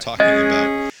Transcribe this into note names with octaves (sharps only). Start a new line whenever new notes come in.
G#3 C#4 G#4 D#5